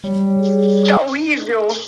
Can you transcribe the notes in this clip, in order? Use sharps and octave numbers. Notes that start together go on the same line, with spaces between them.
G3 C#5
G#4
G#4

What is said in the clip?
Tá horrível.